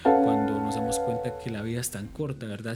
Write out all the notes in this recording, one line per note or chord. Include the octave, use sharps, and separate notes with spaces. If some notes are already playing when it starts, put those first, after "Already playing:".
C#4 A4 B4 F5 F#5 A5